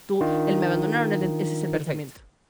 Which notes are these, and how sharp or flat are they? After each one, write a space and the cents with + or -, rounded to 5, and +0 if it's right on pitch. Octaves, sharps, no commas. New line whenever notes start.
D#3 +0 D4 +0 F4 +0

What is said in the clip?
Tú, el me abandonaron, el- ese es el Perfecto. pensamiento.